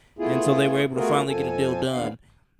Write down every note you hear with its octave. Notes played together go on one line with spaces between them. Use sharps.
A3 B3 E4 F4 G#4
A3 B3 F4 F#4 G#4 A#4
F2 F3 A4 G#5
D#2 D3 B3 F5